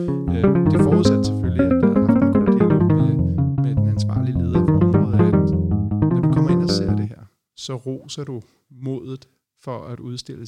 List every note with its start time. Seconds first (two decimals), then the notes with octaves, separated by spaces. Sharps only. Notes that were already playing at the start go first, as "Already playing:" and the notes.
Already playing: F3
0.08 C#3
0.28 F2
0.44 C#3 G3
0.55 F3
0.66 G2 D#3
0.75 F3
0.79 D#3 G3
0.85 G2
0.92 F3 G#3
1.05 G#2 G#3 C4
1.24 G#2
1.44 F2
1.59 F2 C#4
1.71 C4
1.83 G#2 G3 A#3
1.96 G#3 C4
2.02 G#2
2.09 A#3 C#4
2.16 C4
2.21 G2 A#3 C#4
2.35 G#3 C4
2.41 G2
2.47 G3 A#3
2.60 G#2 F3 G#3
2.70 D#3 G3
2.80 G#2 F3
2.90 D#3
3.00 C3
3.19 F2
3.38 C#3
3.58 C#3
3.77 G#2
3.97 G#2
4.16 C3
4.35 F2
4.55 G2 F3
4.68 D#3
4.74 G2
4.81 F3
4.94 G#2 D#3 G3
5.13 G#2
5.19 F3 G#3
5.32 F2 D#3 G3
5.52 F2
5.71 G#2
5.91 G#2
6.02 D#3
6.10 C3 F3
6.23 D#3
6.30 C3
6.36 D#3
6.49 G2 F3
6.69 G2
6.89 G#2